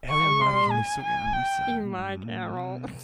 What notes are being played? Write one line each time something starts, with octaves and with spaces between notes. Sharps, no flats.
C#6
C6
G#5
G#5
G5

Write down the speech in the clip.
Arrow mag ich nicht so gern, muss ich sagen. Ich mag Arrow.